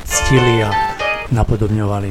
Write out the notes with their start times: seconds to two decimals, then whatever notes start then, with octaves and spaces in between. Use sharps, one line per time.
0.10 F4 A4 D5
0.36 A4 C5 D5 F#5
0.71 G4 A4 A5
0.99 G#4 A#4 D5 D#5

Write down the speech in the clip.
ctili a napodobňovali